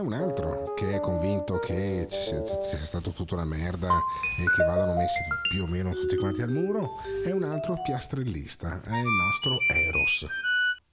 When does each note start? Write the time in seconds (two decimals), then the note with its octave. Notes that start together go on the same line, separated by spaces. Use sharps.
0.19 C#3
0.67 G#4
0.93 D4
1.54 A#4
1.68 G2
2.12 G3
2.26 A2
2.49 G3
3.90 C6
4.23 D#7
4.47 F#6
4.60 D#5
4.76 D#5
4.97 F5
5.16 C7
5.31 F6
5.45 F7
5.92 F#4
6.18 D#4
6.48 G4
6.83 A5
7.05 G4
7.52 E5
7.77 F#5
8.92 A#5
9.05 D6
9.42 F#7
9.60 D7
9.74 D7
9.93 D#7
10.29 G6
10.43 F#6